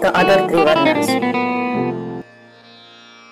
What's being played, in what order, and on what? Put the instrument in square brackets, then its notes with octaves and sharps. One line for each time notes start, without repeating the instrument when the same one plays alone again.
[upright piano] D#3 F#3 A3 [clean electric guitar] F#4
[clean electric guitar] G4
F4
E4
D#4
[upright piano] A2 F#3 A#3 [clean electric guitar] D4
[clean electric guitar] C4
B3
B3
[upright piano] C2 C3 F3 A3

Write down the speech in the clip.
the other three varnas.